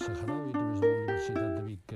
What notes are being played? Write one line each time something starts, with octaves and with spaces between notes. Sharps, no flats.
F4
D4
D4
A#4
G4
E4